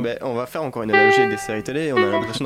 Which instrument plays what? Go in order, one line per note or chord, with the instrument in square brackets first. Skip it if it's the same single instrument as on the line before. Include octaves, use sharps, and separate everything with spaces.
[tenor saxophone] G4
F#4
E4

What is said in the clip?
bah, on va faire encore une analogie avec des séries télé, et on a l'impression